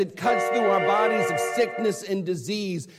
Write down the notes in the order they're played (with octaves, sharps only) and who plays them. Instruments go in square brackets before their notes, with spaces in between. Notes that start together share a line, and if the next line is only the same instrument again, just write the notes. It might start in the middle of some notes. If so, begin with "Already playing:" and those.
[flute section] F#4 A#4 D5 F5